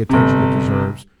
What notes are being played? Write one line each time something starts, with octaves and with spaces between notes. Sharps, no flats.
G1 C3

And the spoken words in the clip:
attention it deserves.